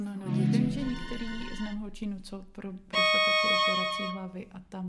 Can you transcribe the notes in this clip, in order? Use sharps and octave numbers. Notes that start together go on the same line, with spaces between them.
C#3 E3 G#3 B3
A#5 C6 F#6 A6
D#5 C#6